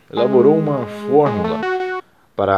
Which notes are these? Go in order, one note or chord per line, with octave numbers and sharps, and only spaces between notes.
G#3
G#3
A3
F#4
F#4